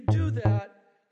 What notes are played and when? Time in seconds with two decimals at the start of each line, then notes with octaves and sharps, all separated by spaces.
0.08 A2
0.18 F#2
0.27 A2
0.45 A2